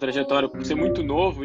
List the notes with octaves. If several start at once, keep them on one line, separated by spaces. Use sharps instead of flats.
C4 C#4
D#4 F#4
B1 F#2 C3
C4 F4 D5
A2